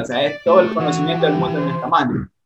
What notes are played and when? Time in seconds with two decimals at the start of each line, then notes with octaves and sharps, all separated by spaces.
0.12 D5
0.47 A3
0.80 E3 F#4
1.20 G4
1.58 C5